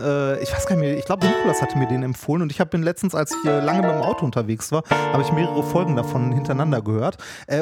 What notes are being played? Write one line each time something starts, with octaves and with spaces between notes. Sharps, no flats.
C#5
E4 F#4 A4 A5
E4 E6
C#5 E5 F#5
E4 F5 G#5
A#4 D#5 E5
C#5 A5 B5 C6
D3 A#3 D4 F4 A4 A#4